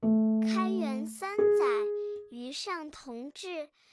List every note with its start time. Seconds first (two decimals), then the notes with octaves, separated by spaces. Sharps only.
0.03 A3
1.38 G#4